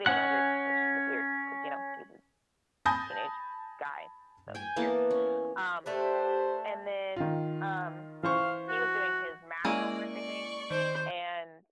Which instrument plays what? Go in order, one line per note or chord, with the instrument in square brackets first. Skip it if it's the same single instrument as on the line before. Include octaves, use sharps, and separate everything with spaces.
[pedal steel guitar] C#4 F#5 F#6
[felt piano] G#5 A5 B5 D#6 G6 A#6
[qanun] G5 G#5
E3 A#3 B3 A5
C#4
[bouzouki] A3 D4 B4 [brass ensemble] G4 C5
[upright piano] D#3 F4
[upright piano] E3 C5 C#6 [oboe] F5
[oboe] F#4
[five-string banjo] G#3 A#3 G#4 [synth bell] C#4 E4 [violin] D5
[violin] D5 C#6
[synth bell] D#3 D7 [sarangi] C5